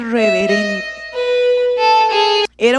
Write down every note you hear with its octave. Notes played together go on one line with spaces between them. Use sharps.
E5
D#5
B4
A4
G#4